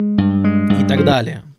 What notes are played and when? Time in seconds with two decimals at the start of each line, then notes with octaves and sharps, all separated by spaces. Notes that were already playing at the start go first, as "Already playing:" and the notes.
Already playing: G#3
0.18 G2
0.44 G#3
0.70 G2
0.97 F3